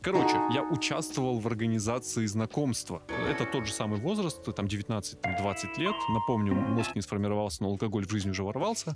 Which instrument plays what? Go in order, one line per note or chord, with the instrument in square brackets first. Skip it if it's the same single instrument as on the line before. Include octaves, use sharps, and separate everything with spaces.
[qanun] D#4 F#4 G#4 A4
[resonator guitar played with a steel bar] F#3 G4 A4 [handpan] E4 B4 D5
[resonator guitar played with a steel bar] C#4 F#4 A4
[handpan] C5
[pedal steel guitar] F5
E4
A#5 C6
C4 C#4 F4
E5 G#5 A5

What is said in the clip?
Короче, я участвовал в организации знакомства. Это тот же самый возраст, там 19-20 лет. Напомню, мозг не сформировался, но алкоголь в жизнь уже ворвался.